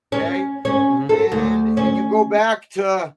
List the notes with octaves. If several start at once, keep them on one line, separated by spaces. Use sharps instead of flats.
C#4
C#4
A4
D2
C#4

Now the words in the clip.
Okay. Mm-hmm. And and you go back to